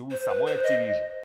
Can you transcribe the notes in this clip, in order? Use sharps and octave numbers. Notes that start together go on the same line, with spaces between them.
C5
B4
C5
D#5